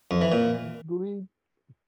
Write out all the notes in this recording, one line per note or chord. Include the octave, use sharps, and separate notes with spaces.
F2
E3
A#2